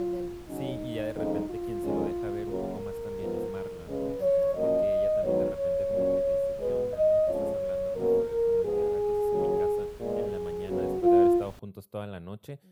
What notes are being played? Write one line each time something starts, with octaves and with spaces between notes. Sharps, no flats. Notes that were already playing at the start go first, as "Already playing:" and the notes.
Already playing: F4
C#3 F#3 C#4 D#4
F2 D#3 G#3 C#4 D#4
F4
F2 D#3 G#3 C#4
F#2 C#3 F#3 A#3 A#4
G#2 F3 B3
C#3 G#3 C#4 B4
C#5
F#2 F3 A#3 C#4 D#5
G#2 D#3 F#3 B3 C#5
A#2 F#3 C#4
B2 G#3 B3 B4
D#5
F2 F3 G#3 C#4 C#5
B2 F#3 A#3 C#4 A#4
G#2 F3 B3 G#4
D#2 C#3 F#3
A#2 G#3 B3 G#4
F#2 C#3 F#3 B3 F#4
F4